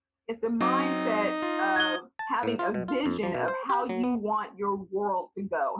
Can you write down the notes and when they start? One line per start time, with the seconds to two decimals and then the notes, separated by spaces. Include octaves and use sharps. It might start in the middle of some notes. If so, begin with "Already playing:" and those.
0.61 F#3 C4 D#4
1.42 F4
1.76 G#6 G7
2.19 A5
2.43 A2
2.59 F4
2.74 B2
2.88 F4
3.06 F2
3.23 F3
3.34 B2
3.48 C5
3.70 G4
3.89 F#3
4.04 B3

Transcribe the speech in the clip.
It's a mindset of having a vision of how you want your world to go,